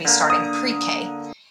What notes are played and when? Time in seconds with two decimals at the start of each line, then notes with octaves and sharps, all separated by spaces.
0.05 D3 A#3
0.30 D#6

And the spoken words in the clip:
be starting pre K.